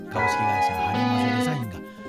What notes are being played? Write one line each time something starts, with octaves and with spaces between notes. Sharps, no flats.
C#4 A#4 F#5 G#5 B5 B6
B3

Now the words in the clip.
株式会社ハリマゼデザインが